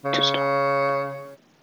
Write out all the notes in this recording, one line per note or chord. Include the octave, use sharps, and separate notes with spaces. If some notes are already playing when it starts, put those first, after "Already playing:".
C#3